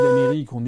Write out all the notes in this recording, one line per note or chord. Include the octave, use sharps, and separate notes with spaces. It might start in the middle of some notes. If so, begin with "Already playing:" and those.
Already playing: B4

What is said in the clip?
d'Amérique, on